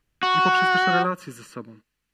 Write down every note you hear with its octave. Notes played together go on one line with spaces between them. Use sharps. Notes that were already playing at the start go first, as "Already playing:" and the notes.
F#4